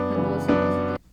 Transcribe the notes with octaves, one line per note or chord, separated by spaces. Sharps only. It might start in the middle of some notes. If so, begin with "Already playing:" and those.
Already playing: F#2 B3 D4
C#3 E3
F#2 B3 D4